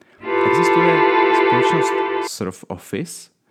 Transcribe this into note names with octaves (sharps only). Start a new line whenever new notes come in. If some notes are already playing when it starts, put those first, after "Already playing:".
E4 F4 G4 A4 B4